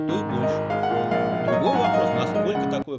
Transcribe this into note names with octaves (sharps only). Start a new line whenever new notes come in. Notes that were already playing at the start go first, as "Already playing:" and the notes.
Already playing: D#3
G#2
G#1
D#5
G#1
G#3 F5
F#5
A#2
F5
A#1 F5
A#1
C#5
F#3 D#5
G#5
G#2 F#5
F5
A#3 D#5
A#1
G#3 D#5
C#3 F#5